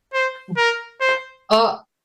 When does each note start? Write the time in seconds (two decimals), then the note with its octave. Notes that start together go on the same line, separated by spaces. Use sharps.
0.13 C5
0.57 A#4
1.01 C5